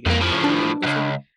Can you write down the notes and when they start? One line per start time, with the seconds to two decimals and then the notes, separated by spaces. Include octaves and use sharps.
0.06 C2 F2 A#3
0.21 A2 F3
0.44 D4
0.83 C#2 G#2